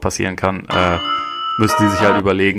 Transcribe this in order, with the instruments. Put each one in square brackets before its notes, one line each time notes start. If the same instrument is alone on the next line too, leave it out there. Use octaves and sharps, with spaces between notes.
[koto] D4 F4 [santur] C6 [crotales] D#6 F#7
[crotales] E6 F6
[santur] A#4 D#5
[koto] G3 A#3 B3 [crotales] D6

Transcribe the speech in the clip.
passieren kann, äh, müssten sie sich halt überlegen,